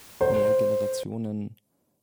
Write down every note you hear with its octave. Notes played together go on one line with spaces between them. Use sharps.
C5